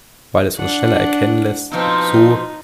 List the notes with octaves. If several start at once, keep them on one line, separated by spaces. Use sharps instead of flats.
D4 F#5
B2 F3 C4 D#4